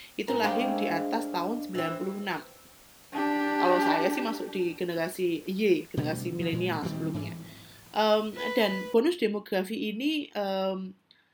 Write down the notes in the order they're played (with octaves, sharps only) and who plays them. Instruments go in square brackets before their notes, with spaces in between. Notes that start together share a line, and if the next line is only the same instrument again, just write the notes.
[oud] G#2 [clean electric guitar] A#4
[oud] G#3 A3 G4 [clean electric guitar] D4 C5 F5
[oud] E3 C4
[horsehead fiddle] D4 G4
[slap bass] B2 D3 G3 A3
F3
A#2 G#3
D#3 F3 G3 C4
G#2 E3
[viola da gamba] B4